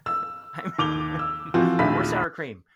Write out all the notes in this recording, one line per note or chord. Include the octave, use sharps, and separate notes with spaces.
E6
D#2 D6 F7 G7
E6
E3 F3 C4 F4 F#4
A#1 D#2 A3 B5 B6